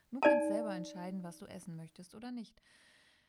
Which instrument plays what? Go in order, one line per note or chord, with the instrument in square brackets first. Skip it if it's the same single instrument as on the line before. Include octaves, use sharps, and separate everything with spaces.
[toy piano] D#4 D5 G#5 A5